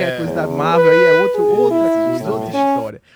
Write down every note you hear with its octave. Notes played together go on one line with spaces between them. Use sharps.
E2
B4
G#4
E4
A2
C#4